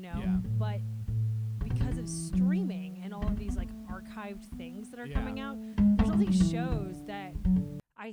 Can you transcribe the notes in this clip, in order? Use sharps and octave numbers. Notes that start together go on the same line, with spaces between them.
G#3
F#3
B2
A2
A2
C#3
B2
C#3
E3
F#3
A3
G#3
A3
B3
A3
A3
B3
A3
G#3
A3
G#3
F#3
E3
D3
G#3
F#3
D3